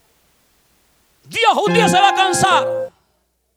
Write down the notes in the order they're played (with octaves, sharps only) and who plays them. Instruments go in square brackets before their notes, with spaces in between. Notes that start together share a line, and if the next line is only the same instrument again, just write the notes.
[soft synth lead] F3 [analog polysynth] F4 C5 G#5
[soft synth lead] G5
[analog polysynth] A#2 [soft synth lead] C5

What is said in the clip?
Dios un día se va a cansar